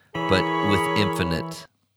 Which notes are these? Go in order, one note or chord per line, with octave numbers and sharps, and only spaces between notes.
E3 G#4 A#4 C#5 B5